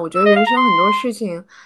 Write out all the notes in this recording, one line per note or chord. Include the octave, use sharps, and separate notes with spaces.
E6
D#5
F5
A#5
C6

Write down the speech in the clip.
我觉得人生很多事情